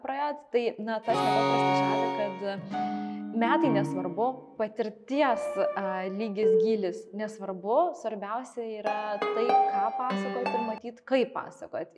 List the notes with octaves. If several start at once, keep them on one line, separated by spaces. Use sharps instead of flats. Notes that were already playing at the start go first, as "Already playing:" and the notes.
C#3 F#3 F#4 G#4 A#4 C#5
C2 D#3
G#3 D4 F#5
E4 A#5
D3 C#4 D#4 A#4
D5
A4
G#5
G#4
G5
G3
A5